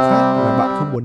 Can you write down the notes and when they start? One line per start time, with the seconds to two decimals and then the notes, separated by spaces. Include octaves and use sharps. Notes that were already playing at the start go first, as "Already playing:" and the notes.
Already playing: C3 C4
0.10 G3
0.36 G3
0.62 G3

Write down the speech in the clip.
khác là bạn không muốn